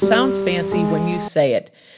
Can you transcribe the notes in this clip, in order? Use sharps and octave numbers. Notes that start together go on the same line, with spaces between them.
G3
G#3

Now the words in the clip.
sounds fancy when you say it.